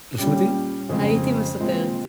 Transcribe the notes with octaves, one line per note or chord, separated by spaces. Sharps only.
A#2 G3 C#4 G4
F2 C#3 F3 G#3 C4
A#2 G#3 C4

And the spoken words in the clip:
לא שמעתי? הייתי מספרת.